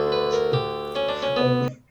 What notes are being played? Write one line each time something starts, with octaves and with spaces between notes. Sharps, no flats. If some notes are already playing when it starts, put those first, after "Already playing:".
Already playing: D2 D3
B4
A#4
G4
C#4
D4
C#4
B3